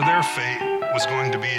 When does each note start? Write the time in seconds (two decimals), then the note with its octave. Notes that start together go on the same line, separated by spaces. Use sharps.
0.02 D#4 F#4 A5
0.61 G4
0.82 E5
1.00 G4 C5 G#5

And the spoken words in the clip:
their fate was going to be